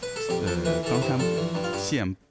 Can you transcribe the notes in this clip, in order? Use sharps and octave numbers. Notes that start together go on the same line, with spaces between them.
B4
A4
F2 G4
F2 A4
E3 B4
E3 A4
B4
G2 C5
F3 A4
E3
G2
F4
G2 G4